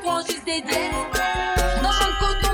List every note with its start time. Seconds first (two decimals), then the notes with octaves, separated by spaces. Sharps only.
0.64 C4 D#4 G#4
1.12 F#4 A5 D#6 G6 G#6
1.57 C#5 F5 G6
1.89 G4 D#6 E6 G#6 F#7 G7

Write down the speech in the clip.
prend juste des dièses. Dans champ de coton